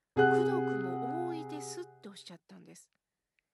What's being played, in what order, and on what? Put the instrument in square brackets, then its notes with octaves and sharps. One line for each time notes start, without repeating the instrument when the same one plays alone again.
[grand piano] C3 G#4 F#5 F#6